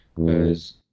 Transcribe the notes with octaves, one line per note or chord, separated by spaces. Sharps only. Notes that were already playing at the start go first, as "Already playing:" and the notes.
E2